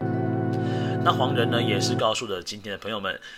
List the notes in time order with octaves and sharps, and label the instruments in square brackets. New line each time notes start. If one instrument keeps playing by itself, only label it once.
[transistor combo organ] A2 C3 E3 F#4